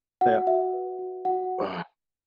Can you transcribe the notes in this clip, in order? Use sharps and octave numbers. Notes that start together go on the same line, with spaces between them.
F#4 F#5
F#4 E5
B4
F#4
F#4 F#5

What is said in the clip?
Ja. Ah,